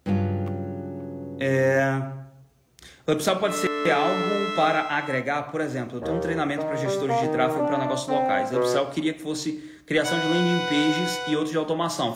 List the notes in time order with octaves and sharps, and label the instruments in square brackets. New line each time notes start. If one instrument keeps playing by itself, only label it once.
[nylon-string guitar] G2 C#3 F#3 F4 G4
[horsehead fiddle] D4 A4 [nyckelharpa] E5 C6
[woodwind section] D#2
D#3
G3
A#3
D#3
D4
C4
B2
[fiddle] B4 F#5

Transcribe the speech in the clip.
É... O upsell pode ser algo para agregar, por exemplo, eu tenho um treinamento para gestores de tráfego para negócios locais. O upsell queria que fosse criação de landing pages e outros de automação.